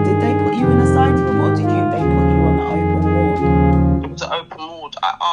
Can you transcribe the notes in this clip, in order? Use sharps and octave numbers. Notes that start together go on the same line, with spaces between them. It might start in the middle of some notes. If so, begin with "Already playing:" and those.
Already playing: G2 D#3 G#4
F2 C3 D#3 G4
G#2 D#3
F4
D#2 C#3 F3 G#4
F2 D#3
G#4
D#2 C#3 F3 G#4